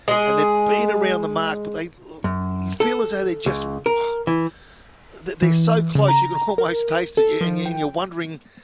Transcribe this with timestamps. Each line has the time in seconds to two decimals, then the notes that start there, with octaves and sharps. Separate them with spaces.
0.08 G#3 G#4
2.24 F#2
2.80 A4
3.46 C#2
3.86 A#4
4.27 E3
5.42 E3
5.95 C#3
6.08 A#5
6.58 A#4
7.17 A4
7.41 F3
7.66 G5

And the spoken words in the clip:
And they've been around the mark, but they you feel as though they're just they're so close you can almost taste it, and you're wondering